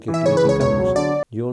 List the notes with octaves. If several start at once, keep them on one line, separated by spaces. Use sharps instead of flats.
E3
E5
C#3 C#5
B4
C#2
C#5
E1 C#5
F#3
D3 D5